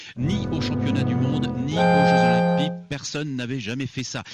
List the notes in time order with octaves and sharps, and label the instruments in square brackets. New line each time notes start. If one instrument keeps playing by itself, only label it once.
[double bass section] F1 G#2 B3
[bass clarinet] F3 [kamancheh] G#3 G5